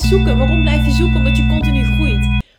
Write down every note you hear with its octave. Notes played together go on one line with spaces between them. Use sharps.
B1 B2 A3
B1 B2 G#3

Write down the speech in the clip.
zoeken. Waarom blijf je zoeken? Omdat je continu groeit.